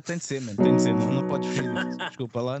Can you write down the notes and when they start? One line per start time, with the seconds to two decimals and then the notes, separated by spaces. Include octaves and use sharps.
0.58 B2 F#3 D#4